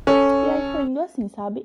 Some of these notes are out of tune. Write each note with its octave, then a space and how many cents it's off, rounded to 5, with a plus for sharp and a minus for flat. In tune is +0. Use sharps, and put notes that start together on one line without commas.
C#4 +0 A4 +0